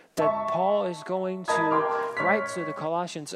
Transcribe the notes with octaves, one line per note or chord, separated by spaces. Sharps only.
E5 A5 C#6
A#4 D#5 A5 B5 D#6 G#6
A#4 G5 C6 D6 F6
C#5 F6 B6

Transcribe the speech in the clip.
that Paul is going to write to the Colossians